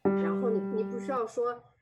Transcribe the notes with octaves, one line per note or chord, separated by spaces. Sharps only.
G3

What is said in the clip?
然后你你不需要说。